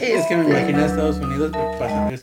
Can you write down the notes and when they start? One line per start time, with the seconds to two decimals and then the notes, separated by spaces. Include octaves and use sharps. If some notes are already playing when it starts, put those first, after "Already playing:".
0.12 E5 B5 C6
0.51 F#3 E4 A#4 B4 D5 F#5
0.74 D2 F#3 D4 B4 E6 G6
1.23 D#6
1.53 A#4 E5 A5
1.87 D#2 G#3 D#5 A5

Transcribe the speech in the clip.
Es que me imaginé a Estados Unidos, eh, pasa- es